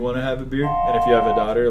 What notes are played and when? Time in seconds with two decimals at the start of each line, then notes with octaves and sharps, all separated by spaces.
0.63 D#5 F5 F#5 A5 C6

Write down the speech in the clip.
want to have a beard? And if you have a daughter,